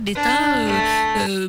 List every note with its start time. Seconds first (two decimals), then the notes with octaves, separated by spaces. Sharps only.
0.15 D4
0.66 A3